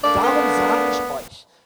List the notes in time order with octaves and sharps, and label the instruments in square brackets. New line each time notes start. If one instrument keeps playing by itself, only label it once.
[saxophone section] A3 A#3 D4 [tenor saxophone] D5
[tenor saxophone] B3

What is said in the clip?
Darum sage ich euch,